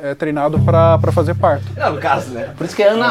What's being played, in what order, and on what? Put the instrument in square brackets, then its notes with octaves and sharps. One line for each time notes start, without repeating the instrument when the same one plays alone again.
[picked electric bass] G2 C3 G3